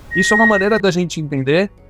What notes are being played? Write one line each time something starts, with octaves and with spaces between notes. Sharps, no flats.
A#6